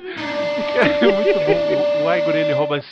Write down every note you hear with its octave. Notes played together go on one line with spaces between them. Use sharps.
D4 D#4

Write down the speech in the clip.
viu? Cara, é muito bom. O, o Igor, ele rouba as